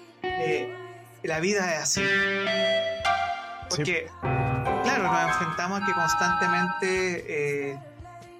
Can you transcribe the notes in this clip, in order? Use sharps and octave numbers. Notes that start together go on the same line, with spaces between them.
F#4
G3
E5
F5 G5 D6
D1 C3 F5
G3 C4 A4 C5 F#5 G5
F#5 A#5 C6 D6
D#6 E6 G6 G#6 C7 C#7
G#5 A#5 E6 G6